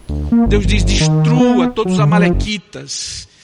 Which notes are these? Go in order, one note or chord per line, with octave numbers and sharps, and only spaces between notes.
D2
A#3
G#1
G1
D#3
B3
F#3
D3
F3
F#1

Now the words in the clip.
Deus diz: destrua todos os amalequitas.